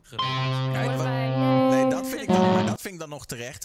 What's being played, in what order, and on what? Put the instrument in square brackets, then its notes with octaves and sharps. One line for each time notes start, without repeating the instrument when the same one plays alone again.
[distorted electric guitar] C3 C6
[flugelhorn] C4
[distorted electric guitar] A2 G#3 [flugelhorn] F#3